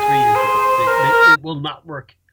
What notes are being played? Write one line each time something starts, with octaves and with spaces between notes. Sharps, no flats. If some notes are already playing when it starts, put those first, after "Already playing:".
Already playing: G#4
C5
C5
A#4
A#4